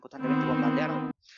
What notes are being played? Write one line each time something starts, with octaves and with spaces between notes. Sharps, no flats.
D#3 B3 C4